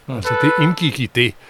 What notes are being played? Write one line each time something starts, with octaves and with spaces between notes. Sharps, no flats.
A4 B4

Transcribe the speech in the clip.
Mm. Altså det indgik i det.